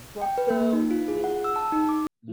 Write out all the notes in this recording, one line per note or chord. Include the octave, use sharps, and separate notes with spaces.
G5
B4
A#3
D#4
F4
G#4
F#5
E6
A5
D#4
D6